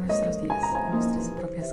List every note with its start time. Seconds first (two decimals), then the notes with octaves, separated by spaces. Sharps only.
0.07 A#2 G#3 D#4 A#4 C#5 D#5
0.50 G#5
0.63 A#5
0.75 G#5
0.91 F3 A#3 D#4 A#4 D#5